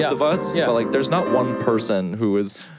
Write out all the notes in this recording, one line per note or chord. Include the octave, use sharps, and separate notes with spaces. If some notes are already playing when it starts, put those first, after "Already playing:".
Already playing: D#2 D3 G3 A4
A#4
D#2 D3 G3 C5
A2 G3 C4 D#4
C5
A2 G3 C4 D#4 D5
A#2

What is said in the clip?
Yeah. of us. Yeah. But like there's not one person who is